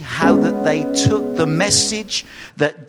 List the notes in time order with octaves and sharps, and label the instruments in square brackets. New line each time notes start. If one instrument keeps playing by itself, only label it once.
[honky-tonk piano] G#3 B3 C#4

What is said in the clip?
how that they took the message that